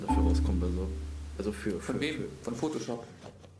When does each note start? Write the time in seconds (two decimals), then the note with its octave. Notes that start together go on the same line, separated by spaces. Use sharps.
0.08 D2 C4 A5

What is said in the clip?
dafür rauskommt. Also, also für, für, Von wem? Von Photoshop.